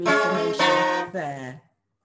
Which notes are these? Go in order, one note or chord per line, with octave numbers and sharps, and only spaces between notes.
G#3 C#4
G#3
F3 B3 D#4